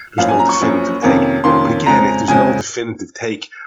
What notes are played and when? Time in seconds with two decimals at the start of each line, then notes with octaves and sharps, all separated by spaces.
0.18 F#1 F#2 F3 F5
0.29 G#5
0.39 A#5
0.49 C#6
0.60 F#1 F#2 F3
1.02 F2 C3 D#3 A#3 C#4
1.44 F2 C3 D#3 A#3 C#4 C6
1.86 F2 C#3 G#3 C4 A#5
2.28 F2 C#3 G#3 C4 G#5